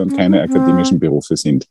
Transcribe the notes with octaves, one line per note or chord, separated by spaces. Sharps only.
C#4
D#4
C4